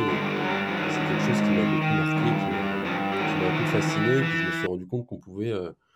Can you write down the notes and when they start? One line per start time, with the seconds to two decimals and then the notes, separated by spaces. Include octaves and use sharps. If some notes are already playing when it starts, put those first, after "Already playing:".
Already playing: D3
0.08 G2 G#3
0.22 G3
0.36 F#3
0.43 G2
0.50 G3
0.68 F3
0.77 D#3 F#3
1.12 G#2
1.46 D#3
1.82 D#3
2.16 G2
2.51 G2
2.85 G2 F3
3.12 G3
3.19 D#3 F#3
3.43 F#3
3.54 E3 F3
3.89 E3
4.23 E3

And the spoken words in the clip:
Et c'est quelque chose qui m'a beaucoup marqué, qui m'a un peu fasciné. Et puis, je me suis rendu compte qu'on pouvait